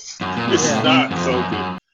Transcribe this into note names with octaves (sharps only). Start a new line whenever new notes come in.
F#2
A#2
A2
F#2
A#2
A2
C3
F#2
F2
F#2
F#2